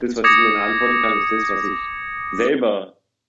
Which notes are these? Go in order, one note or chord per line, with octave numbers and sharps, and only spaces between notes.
D6 D#6 G#6 A#6 C#7